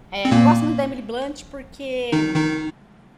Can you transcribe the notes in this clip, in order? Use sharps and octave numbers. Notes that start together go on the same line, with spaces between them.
C4
A#2 A#3
D#3 D#4
D#3 D#4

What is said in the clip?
É, não gosto muito da Emily Blunt porque